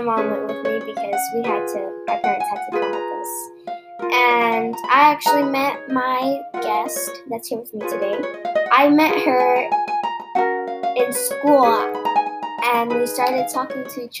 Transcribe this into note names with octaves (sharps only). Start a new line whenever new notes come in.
C#4 G#4 B4 C#5
C#5
C#5
C#5
F5
F#5
F4 G#4 B4
F5
F#5
G#5
F#5
F4 G#4 B4
B5
A#5
F5
F4 A#4
C#5
A#5
F#5
A#5
B5
A#5
D#4 G#4 B4 A#5
B5
C#5
C#5
D#5
F5
F4 A#4 F#5
F#5
F5
D#5
C#5
C#5
F4 G#4 B4 C#5
C#5
C#5
B4
C#5
D#5
F5
D#5
F#5
F4 G#4 B4
G#5
A#5
G#5
G#5
A#5
A#5
C#4 F#4 A#4 F#5
F5
F5
C#5
B4
C#5
B4
D#4 G#4 B4 C#5
F#5
B5
A#5
G#5
G#5
A#5
A#5
B5
D#4 G#4 B4 B5
G#5
F#5
F5
D#5
C#5
C#5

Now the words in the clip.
mom went with me because we had to, our parents had to come with us. And I actually met my guest that's here with me today. I met her in school and we started talking to each